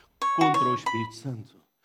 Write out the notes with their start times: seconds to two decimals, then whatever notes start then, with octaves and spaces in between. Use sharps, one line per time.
0.22 C#5
0.41 F#4
0.54 C#5
0.86 B5